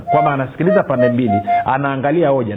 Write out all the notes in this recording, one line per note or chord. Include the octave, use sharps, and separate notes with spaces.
F5
D#5
D#5
F5
F5